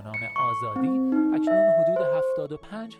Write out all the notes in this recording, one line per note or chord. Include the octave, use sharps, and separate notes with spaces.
C#7
C#6
C4
D#4
E5
C5